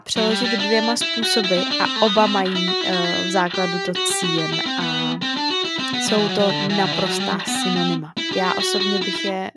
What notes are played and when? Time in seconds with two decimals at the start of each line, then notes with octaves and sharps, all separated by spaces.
0.17 F#3
0.31 G3
0.45 G3
0.59 D4
1.01 E4
1.23 F#4
1.44 E4
1.57 C4
1.71 D4
1.85 C4
1.96 A3
2.06 B3
2.18 B3
2.27 C4
2.56 E4
2.68 F#4
2.81 E4
2.93 F#4
3.04 E4
3.54 G4
3.96 F#4
4.11 G4
4.24 F#4
4.38 G4
4.53 E4
4.66 C4
4.80 B3
5.22 C4
5.37 D4
5.50 F#4
5.65 E4
5.79 C4
5.94 B3
6.08 G3
6.17 E3
6.29 F#3
6.39 F#3
6.49 D3
6.70 E3
6.84 D3
6.92 E3
7.06 F#3
7.20 G3
7.48 B3
7.56 C4
7.62 B3
7.76 C4
8.18 E4
8.33 G4
8.46 G4
8.60 F#4
8.81 F#4
9.02 E4
9.16 E4